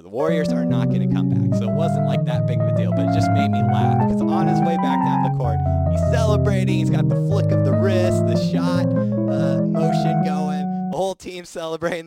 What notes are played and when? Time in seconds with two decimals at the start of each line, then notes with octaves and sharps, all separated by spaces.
0.20 C#5
0.28 F3 D5
0.49 B3
0.70 C3
0.90 F#3
1.11 C#4
1.32 A2
1.52 G3 D#5
1.68 E5
1.73 D3
1.83 F5
1.94 D3 E5
2.14 E3 D#5
2.30 D#5
2.35 A2
2.56 A2 D#5
2.76 F3 D5
2.92 E5
2.97 C#4
3.08 F5
3.17 G#2
3.23 F5
3.38 G#3 F5
3.53 F5
3.60 B2
3.69 F#5
3.80 B2 G5
4.00 G#3 A5
4.22 E4
4.32 G5
4.41 D#3
4.47 F#5
4.62 F#3 G5
4.79 C4 B5
4.90 A#5
5.01 C#3 A5
5.13 G#5
5.24 C#3 G5
5.44 F2 F#5
5.66 F2 E5
5.86 E3 D#5
5.95 E5
6.03 C3 D#5
6.28 C3
6.49 G3
6.69 D#4
6.89 D#3
7.10 D#3 C#5
7.31 G#2 D5
7.51 G#2 D5
7.72 A3 D#5
7.93 F4
8.04 E5
8.13 E3
8.34 F3 D5
8.55 C4
8.67 C5
8.75 A#2 C#5
8.96 G#3 C5
9.12 C#5
9.18 E4
9.28 D#5
9.38 E3
9.43 C#5
9.58 G#3 D5
9.75 E5
9.80 D#3 F#5
9.90 F5
10.00 D#3
10.06 F#5
10.21 F#3